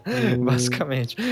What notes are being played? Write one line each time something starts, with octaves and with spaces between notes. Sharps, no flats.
B2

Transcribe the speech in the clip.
basicamente.